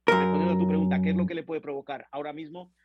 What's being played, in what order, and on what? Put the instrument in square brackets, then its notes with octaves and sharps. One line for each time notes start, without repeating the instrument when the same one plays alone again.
[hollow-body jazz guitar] F#2 A#4